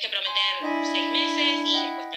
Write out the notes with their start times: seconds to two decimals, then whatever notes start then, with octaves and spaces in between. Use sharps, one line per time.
0.25 G#5 C6 G6
0.61 D4 E4 D5 D#5 G#5
1.74 D#5 F#5 G5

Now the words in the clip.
que prometer seis meses y después te